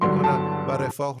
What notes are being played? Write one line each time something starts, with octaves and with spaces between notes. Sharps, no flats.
G2 D3 F#3 C6
A5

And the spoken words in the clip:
می‌کنن و رفاه